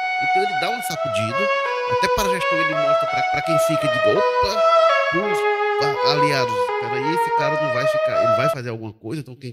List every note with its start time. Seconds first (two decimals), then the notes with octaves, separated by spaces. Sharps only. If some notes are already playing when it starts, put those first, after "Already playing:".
Already playing: F#5
0.96 E5
1.32 C#5
1.68 B4
2.39 C#5
2.75 E5
3.11 F#5
3.46 E5
3.83 D#5
4.19 B4
4.55 E5
4.90 C#5
5.26 G#4
5.97 B4
6.33 B4
6.68 G#4
7.04 A#4
7.40 D#5
8.12 E5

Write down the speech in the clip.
Então ele dá uma sacudida, até para a gestão ele mostra para quem fica, diga, opa, para os aliados, espera aí, esse cara não vai ficar, ele vai fazer alguma coisa, então quem